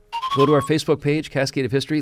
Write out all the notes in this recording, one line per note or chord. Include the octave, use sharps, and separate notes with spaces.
A#5
C6
C#6
C6
C#6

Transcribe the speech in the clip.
Go to our Facebook page, Cascade of History.